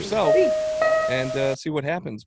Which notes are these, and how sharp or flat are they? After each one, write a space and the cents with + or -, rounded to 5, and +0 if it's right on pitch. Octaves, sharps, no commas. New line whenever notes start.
D#5 +5
D#5 +40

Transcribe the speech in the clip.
for yourself and uh, see what happens.